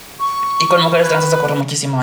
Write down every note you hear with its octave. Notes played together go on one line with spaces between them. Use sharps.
C#6
B4